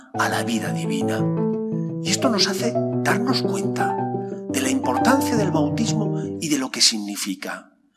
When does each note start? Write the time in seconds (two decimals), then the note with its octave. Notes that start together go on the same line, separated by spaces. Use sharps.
0.14 A2 F#5
0.32 A2
0.49 A2
0.66 E3
0.84 A3
1.01 A2
1.19 E3
1.37 A3
1.53 A3
1.72 E3
1.89 E3
2.06 A2
2.18 D#5
2.23 G3 E5
2.36 F#4
2.41 G3
2.50 F#4
2.58 B2 D#5
2.75 B2 E5
2.93 B2
3.10 G3
3.28 B2
3.44 G3
3.63 B2
3.80 G3 G5
3.89 A5
3.98 B2 G5
4.14 G3
4.32 G3
4.49 G2
4.66 G2
4.84 G2 A5
4.97 G2 G5
5.10 A5
5.19 G2
5.36 D#3
5.54 G2
5.70 D#3
5.88 D#3
6.05 G3
6.23 G2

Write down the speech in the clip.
a la vida divina. Y esto nos hace darnos cuenta de la importancia del bautismo y de lo que significa.